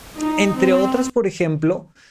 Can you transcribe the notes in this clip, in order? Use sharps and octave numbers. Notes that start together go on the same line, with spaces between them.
D#4
C4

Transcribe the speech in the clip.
Entre otras, por ejemplo,